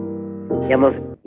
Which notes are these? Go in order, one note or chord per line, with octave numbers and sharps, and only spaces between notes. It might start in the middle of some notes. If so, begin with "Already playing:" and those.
Already playing: G2 E3 A#3 E4
F2 C3 F3 A#3